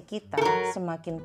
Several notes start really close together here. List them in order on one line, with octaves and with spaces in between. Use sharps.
A4 A#4 F#3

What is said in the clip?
kita, semakin